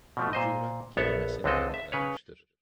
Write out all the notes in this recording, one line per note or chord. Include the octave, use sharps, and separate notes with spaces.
B2 F3 A3
A#2 C5 D#5
A#1 B3 A4 C#5 E5
C#2 D3 G#3 C4 A4 D#5
E5
C#3 B4 C#5